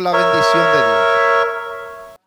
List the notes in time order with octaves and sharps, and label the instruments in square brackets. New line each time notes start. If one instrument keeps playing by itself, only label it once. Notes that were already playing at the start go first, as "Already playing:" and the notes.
[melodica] A#4 C#5 E5